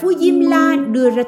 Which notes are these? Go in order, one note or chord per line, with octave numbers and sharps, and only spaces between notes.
C#4